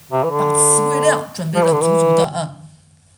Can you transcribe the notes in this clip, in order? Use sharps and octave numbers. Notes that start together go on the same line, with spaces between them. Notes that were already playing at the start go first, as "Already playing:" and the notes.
C3
E3
D3
F3
E3
D3
E3